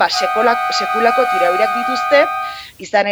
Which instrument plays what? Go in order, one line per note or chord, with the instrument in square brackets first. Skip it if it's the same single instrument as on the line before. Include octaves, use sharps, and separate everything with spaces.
[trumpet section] E5 G5 D#6 [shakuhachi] F#5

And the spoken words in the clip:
ba, sekulako, sekulako tirabirak dituzte, izan